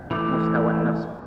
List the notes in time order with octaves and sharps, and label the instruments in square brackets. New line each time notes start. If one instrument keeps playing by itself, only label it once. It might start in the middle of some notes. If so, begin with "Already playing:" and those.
[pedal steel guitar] E3 A3 D6